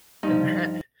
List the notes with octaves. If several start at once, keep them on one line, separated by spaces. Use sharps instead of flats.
G2 F3 D#4